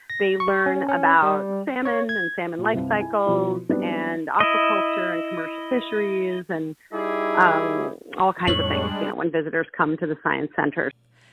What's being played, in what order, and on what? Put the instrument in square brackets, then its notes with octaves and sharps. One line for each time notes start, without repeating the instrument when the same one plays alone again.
[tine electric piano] A#6
C#6
C#4
C#4
G3
C#5
G#6
[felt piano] A#2
C2 G2 C3
E4 G#5
B2 F3 E4
F#3 G3 B3 C4 D4 D#4
[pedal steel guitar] E4 D#5
[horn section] G3 D#4 E4 G4 G#4
[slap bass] F2 A2 [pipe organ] G3 G#3 D4 [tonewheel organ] C#5 C#6 [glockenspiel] F#7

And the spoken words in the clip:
they learn about salmon and salmon life cycles and aquaculture and commercial fisheries and um, all kinds of things, you know, when visitors come to the Science Center.